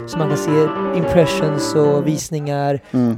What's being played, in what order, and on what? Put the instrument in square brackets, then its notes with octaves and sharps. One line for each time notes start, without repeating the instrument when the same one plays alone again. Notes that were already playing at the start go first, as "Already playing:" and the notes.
Already playing: [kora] A#2
D4
G3
F4
A#2 E4
D4
G3
C#4
A#2 C#4
E4
G3
D4
A2 E4
F3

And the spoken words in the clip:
så man kan se impressions och visningar mm.